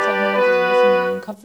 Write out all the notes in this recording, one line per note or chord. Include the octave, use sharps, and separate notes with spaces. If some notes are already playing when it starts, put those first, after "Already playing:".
Already playing: D4 G4 B4 D5
B3 F#4 B4